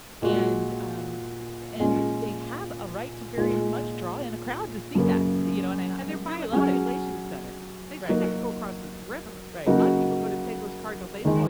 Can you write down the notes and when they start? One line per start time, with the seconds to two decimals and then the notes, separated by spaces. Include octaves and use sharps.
0.22 A#2 G#3 F#4
1.80 A#2 G#3 C#4
3.37 A#2 G#3 D#4 G#4
4.95 F#2 C#3 A#3
6.52 F#3 C#4 G#4
8.08 F#3 A#3 D#4 F#4
9.66 C#3 F#3 A#3 D#4 F#4
11.25 D#3 G#3 D#4